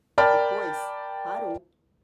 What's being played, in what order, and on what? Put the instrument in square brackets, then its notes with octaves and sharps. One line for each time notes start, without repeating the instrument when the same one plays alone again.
[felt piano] A#4 D5 G5 A5 B5 F6